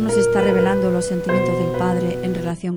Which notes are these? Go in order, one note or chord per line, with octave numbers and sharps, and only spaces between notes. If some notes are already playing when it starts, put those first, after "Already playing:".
Already playing: A#2
A#4
B4
A#4
B4
B2 C5
B4